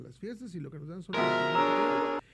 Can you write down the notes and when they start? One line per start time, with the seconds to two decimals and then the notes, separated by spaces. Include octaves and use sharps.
1.14 B2 F3 G#3 A#4 E5
1.55 D4 G#4 C#5 A#5 E6